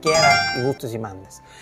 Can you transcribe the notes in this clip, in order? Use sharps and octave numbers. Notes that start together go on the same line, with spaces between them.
D6
G#5
F5
G5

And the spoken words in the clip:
quiera, y gustes y mandes.